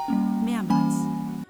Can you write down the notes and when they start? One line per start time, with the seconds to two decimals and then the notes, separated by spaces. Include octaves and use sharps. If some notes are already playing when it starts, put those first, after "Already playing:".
Already playing: G5 A#5
0.08 G3 A#3 C#4
0.70 E3 G3 A#3 C#4 G#5 B5